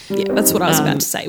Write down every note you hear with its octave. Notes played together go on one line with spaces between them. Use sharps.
G3
C4 D#4
F2
D#3 G#3 C4 F4